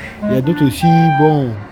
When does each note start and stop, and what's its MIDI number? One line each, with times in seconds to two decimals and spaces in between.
0.21 0.35 56
0.44 0.69 62
0.82 1.32 79